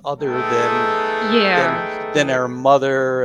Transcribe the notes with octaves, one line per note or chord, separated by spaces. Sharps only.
A3 B3 D#4 G#4 A4 G5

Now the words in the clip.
other than yeah. than our mother.